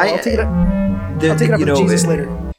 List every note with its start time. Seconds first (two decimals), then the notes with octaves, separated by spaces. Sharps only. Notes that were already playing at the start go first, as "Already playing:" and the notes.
0.30 D2
0.50 F3
0.64 G3
0.88 F#2
1.15 D#3
1.57 F#2
1.75 F3
1.99 E3
2.17 A#1
2.38 C2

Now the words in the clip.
I'll take it up. The, I'll take it up with know, Jesus later.